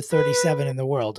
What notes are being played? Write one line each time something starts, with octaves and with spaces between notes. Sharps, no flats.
B4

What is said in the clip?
37 in the world.